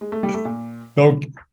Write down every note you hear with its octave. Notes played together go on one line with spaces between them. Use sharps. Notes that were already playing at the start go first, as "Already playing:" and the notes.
G#3
A3
G3
A3
A#2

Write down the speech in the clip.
Donc,